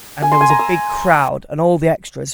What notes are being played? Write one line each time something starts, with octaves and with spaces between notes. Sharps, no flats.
G#5
C6
G#5
A#5
E6